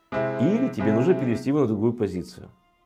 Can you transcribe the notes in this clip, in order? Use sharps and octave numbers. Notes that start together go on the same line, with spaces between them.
C3 G#3 C4 E4
C3 G#3 C4 E4